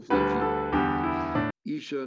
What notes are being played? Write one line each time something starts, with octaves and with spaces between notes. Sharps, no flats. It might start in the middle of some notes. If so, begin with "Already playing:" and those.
D2 D3 G3 B4
A4
E2 D3 G3 G4
E4
A2 D4